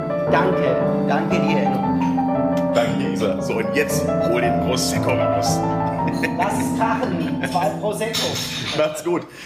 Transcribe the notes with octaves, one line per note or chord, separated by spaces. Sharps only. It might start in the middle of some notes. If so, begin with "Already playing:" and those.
Already playing: E2 D3 F3 A3 C#4 E5
D5
E2 D3 F3 A3 C#4 A#4
C#5
D5
E5
E2 D3 G3 C#4
E2 D3 G3 C#4 E5
A5
G5
F1 F2 C#3 A5
A#5
G5
D5
F1 F2 C#3 E5
D5
C#5
E2 C#3 G3 C#4 A#4
A#4
C#5
E2 C#3 G3 C#4 C#5
A#4
C#5
C#5
F1 E2 D3 D5
E5
E5
D5
F1 E2 D3 F5
A1 A2 E3
D5
E5
F5
A1 A2 E3 G5
A5
A5
G1 F2 C#3 E3 A#3 A#5
G1 F2 C#3 E3 A#3 A5
A5
G1 F2 E3
E3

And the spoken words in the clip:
Danke, danke dir, Enno. Danke dir, Isa. So, und jetzt hol den Prosecco raus. Lass es krachen, zwei Prosecco. Macht's gut.